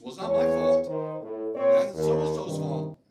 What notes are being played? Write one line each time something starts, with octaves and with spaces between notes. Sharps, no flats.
E2 C#5
D#3 C5
A2
A#2 C4 C5 C#5
D#2
G2 C3 D#3